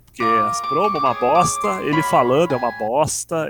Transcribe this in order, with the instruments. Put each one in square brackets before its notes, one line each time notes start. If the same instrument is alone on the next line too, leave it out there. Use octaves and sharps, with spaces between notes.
[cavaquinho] F4 A#4 D6
D6
C#6
D6
G#4 C#5 D#6
D6
C6
F#4 A#4 C#5 B5
G#5